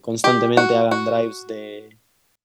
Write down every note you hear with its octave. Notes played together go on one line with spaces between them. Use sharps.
G4
F#4
F#4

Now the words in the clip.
constantemente hagan drives de,